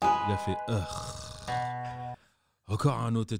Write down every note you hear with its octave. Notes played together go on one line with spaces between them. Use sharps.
G#3 B4 G#5
B2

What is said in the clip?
Il a fait Ugh. encore un autre.